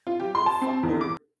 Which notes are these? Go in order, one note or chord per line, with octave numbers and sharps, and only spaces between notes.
F4
G4
C6
A5
C4
E2
D6